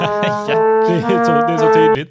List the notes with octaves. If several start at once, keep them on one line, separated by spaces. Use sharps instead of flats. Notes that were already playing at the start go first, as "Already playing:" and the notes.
Already playing: G#3
A3
A#3
A3